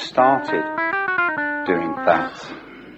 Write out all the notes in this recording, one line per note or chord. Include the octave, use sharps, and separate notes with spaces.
D4
D#4
E4
G4
F#4
F4
D#4
D4
C#4
C4
C4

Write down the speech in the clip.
started doing that.